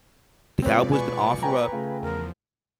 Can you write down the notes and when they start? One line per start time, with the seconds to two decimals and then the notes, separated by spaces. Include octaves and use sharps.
0.62 C#3 F3 G#3 C4 B4 C#5 D5
0.92 B2 B4 D5 G#5 C#6
1.43 B4 G5 G#5 A#5
1.72 C#3 A3 F4
2.03 E2 F3 A#4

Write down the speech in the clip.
The Cowboys could offer up